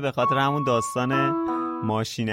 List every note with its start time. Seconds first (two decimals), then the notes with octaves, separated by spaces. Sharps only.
0.22 C#6
1.12 E4
1.48 B3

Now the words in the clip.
به خاطر همون داستان ماشینه